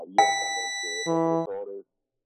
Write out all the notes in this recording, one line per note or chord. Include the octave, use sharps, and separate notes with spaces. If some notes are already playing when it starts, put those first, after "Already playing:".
G5 B6
E3